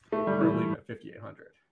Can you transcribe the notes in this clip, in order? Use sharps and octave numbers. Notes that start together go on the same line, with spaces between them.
A3
G3
E3